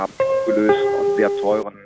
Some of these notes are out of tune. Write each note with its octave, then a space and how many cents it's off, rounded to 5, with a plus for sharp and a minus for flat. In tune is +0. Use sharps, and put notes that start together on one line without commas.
C5 +40
G4 +40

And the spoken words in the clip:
haben die ungelösten und sehr teuren